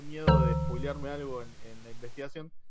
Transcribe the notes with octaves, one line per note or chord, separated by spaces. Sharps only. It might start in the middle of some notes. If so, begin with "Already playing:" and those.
C#2 D3 E3 C5 A#5 E6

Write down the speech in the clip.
miedo de spoilearme algo en, en la investigación,